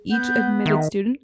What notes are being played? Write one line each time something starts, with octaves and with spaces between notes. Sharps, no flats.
B3 F#5 G6
D#3 D#5 E5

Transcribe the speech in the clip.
each admitted student